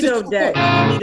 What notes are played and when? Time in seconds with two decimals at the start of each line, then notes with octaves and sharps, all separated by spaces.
0.55 A2 C#3 F4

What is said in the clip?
free though, Dex. You need